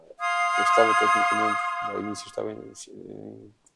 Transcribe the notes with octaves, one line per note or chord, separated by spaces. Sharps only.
F5 C6 D#6 G#6